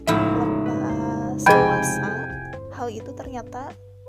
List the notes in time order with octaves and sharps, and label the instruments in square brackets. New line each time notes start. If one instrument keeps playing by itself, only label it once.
[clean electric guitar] C#2 D#4 E5 [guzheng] A2 F3 E4
[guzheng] C3 F3 [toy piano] G#4 D#5 B5 [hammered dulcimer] G5 G#5